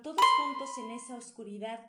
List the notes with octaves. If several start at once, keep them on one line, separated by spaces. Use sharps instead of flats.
B5 C6